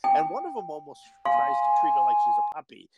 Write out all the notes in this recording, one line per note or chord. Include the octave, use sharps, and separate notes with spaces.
G5
F5 G#5 C6